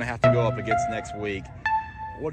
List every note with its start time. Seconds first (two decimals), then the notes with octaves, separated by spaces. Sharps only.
0.24 B2 E5
0.71 F5
1.66 A5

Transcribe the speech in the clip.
to have to go up against next week, what